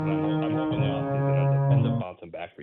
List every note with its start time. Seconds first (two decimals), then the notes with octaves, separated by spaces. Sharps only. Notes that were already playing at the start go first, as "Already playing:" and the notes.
Already playing: D#3
0.75 C#3
1.74 A#2